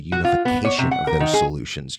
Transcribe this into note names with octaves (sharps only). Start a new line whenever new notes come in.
F#4
F4
B3
C#5
C3
F#5
A#4
D#3
G#4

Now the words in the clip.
unification of those solutions.